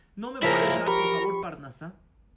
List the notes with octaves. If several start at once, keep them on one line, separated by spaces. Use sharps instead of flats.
F3 A#3 E4 G#4 A#4 C#5 E5
G4 A#4 B5 C#6